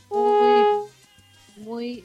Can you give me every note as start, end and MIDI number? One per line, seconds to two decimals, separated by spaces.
0.13 0.82 68